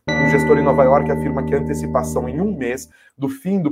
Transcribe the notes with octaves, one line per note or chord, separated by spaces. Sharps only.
D#2 D4 B6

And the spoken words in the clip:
Um gestor em Nova York afirma que a antecipação em um mês do fim do